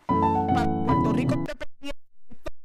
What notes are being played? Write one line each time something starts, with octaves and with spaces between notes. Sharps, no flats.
F#2 E3 A3 B5
A5
F#5
F#2 E3 A3 F#5
E1 E2 C#3 E3 B5
C#3 E3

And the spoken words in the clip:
para que Puerto Rico esté pendiente